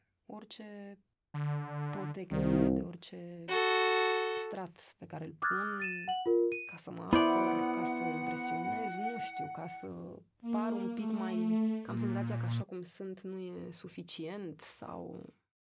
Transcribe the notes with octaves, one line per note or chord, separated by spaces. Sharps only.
D3
C2 D#3
F#4 A4
D6 D#6 F6 F#6 G#6 A6
A6 D#7 E7
F#5 F#7
F4 A#4
D#7
B3 E4 C5 D5 F#5
A#3
A3
A#2